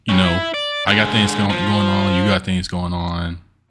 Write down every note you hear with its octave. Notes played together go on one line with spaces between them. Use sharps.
G3 C#4
E4
D5
D3 G#3
F3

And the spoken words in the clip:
You know, I got things going going on. You got things going on.